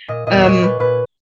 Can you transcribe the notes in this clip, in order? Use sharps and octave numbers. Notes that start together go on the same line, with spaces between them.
A#2 D#5
A#2 D#5
A#2 C#5
A#2 B4
A#2 B4